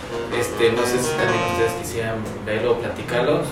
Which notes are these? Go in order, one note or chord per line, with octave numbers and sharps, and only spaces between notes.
A#2
G#2
G#2
B2
D#3
F#3
F3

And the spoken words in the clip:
Este, no sé si también ustedes quisieran verlo o platicarlo.